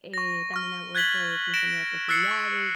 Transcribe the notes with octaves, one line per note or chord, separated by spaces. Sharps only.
C#6 A#6
C#6 F6
F#6 G#6 A6 B6 F#7 G7
A#6 D7 E7
E6 F#6 A6 C7 C#7
C#6